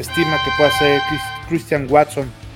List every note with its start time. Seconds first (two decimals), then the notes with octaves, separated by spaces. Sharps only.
0.10 G5 C6 G6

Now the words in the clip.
estima que pueda ser Christian Watson